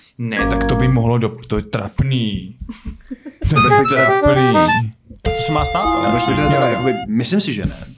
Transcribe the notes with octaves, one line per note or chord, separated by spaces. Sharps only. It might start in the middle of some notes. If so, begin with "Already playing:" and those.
G#1 F#2 A#3 C#4 D6 G#6
D#6
G#4
E6
E5
G4
D4
G4
D#4
A5
A4 F5
E4 F4 G#5 D#6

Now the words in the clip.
Ne, tak to by mohlo do... To je trapný. To je Respektive- trapný. Co se má stát? Ale respektive Jo, teda, jo. jakoby, myslím si, že ne.